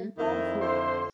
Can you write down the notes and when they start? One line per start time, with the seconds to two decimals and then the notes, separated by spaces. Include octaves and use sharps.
0.18 F2 D#3 E4
0.61 D3 C5